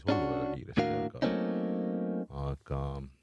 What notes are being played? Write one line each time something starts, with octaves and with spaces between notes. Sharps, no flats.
C#4 D4 F#4
D#2 A2 D4 F#4 A#4 F5
F#3 A3 A#3 C4 C#4 D#4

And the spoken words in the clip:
solvu väga kiiresti, aga, aga